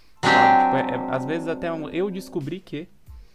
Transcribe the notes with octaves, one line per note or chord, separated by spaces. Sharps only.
F#3 G#3 C4 D4 G4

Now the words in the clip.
sabe? Tipo, é, é às vezes até um, eu descobri que